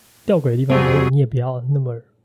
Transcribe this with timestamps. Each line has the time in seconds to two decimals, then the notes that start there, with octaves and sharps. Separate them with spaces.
0.70 F2 G3 C4 F#4 G#4 A4